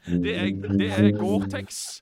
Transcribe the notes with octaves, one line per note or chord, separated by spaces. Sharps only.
F2
G2
G2
G#2
G2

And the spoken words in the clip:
Det er, er Gore-Tex